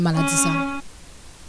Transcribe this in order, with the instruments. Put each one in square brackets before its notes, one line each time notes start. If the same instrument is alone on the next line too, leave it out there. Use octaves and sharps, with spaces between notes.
[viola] C#4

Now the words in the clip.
maladie ça?